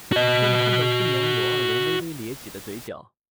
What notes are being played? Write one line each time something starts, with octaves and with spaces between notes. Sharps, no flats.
F#4 D#5